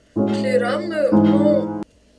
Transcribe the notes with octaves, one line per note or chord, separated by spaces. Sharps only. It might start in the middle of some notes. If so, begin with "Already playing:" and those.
A2 G#3 C#4 F#4
G#2 E3 G#3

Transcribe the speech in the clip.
Шли равные, ну,